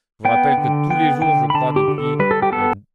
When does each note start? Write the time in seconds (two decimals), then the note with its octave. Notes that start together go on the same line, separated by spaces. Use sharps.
0.25 B3 G5
0.57 D3
0.90 B3 G5
1.22 D3 G5
1.50 B5
1.54 D3 A5
1.76 G4
1.88 D3
1.98 A4
2.19 G3 B4
2.31 A4
2.42 G4
2.52 B3 A4